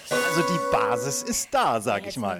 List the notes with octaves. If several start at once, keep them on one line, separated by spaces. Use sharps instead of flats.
B3 C#4 B4 C#5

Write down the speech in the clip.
Also die Basis ist da, sag ich Hättest du mich mal.